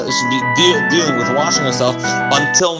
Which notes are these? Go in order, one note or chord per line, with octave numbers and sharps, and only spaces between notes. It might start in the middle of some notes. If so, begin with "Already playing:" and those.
Already playing: E3 G#3
C#4 B5
G#3
B2 B5
F#3
A3 A5
C#4
D#5
E3 E5
G3
C3 E5
B3
B2
E4
G3 F#5
B2
B3 A5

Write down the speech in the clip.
She should be deal, dealing with washing herself until